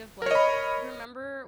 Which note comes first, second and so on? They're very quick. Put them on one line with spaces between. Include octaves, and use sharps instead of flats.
A#4 C#5 D#5 B5